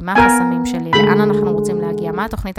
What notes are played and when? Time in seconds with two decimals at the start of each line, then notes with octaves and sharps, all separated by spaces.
0.15 B3 A#4 G#5
0.93 D2 G#3 B5